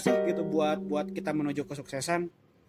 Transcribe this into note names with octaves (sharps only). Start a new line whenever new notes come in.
G3 F#4 G4 A#4 D#5 F#5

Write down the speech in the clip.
sih gitu buat buat kita menuju kesuksesan